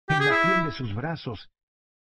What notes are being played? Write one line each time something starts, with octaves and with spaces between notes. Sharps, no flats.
G4
G#4
E4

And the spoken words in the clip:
en la piel de sus brazos,